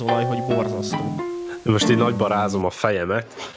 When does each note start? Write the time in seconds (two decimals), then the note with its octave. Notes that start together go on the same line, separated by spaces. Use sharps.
0.09 F#4 B4 C5 D5 G5
0.50 G#2 F#4 E5
0.91 E2 G#2 D3 G5 B5
1.19 F4
1.81 C#3 F3 A3 A#3 D4
2.10 G2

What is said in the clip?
olaj, hogy borzasztó. Én most így nagyba rázom a fejemet.